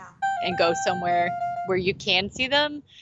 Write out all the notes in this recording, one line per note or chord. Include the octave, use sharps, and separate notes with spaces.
G5
F5
G5
F5
F5
F5
F5